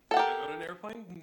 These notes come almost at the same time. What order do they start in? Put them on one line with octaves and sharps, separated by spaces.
A4 F#5 G4 A#4